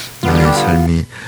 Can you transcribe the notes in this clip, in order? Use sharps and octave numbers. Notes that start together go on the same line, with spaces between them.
D3 G3 B3 F4
F4
G4
F4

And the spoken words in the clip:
나의 삶이